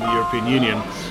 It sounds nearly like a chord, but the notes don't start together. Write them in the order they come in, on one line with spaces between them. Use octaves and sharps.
F5 D#6 C6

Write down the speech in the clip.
the European Union,